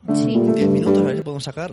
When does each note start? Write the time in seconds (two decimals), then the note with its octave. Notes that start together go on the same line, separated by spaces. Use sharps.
0.08 D3 A3
0.34 A#2 G3
0.47 A3
0.61 G2
0.86 G2 G3